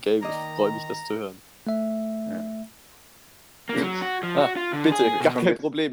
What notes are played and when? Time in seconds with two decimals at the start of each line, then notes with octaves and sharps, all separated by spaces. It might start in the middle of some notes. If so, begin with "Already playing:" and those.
0.22 D#3 A#3 D#5 A#5
1.67 A3 E5
3.69 A#3
3.83 F#3
4.02 F#4
4.23 F3
4.40 F#4
4.57 F4
4.73 D3
4.92 G#4
5.20 B2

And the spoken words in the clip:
Game. Ich freue mich, das zu hören. Ja. Gut. Ah, bitte, gar kein Problem.